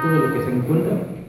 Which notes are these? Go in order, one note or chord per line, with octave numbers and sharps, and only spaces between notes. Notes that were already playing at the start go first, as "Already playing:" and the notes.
Already playing: D#4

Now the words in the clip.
todo lo que se encuentra,